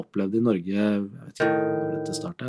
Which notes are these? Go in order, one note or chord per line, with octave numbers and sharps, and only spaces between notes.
A2 D#3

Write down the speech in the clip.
opplevd i Norge Jeg vet ikke når dette starta,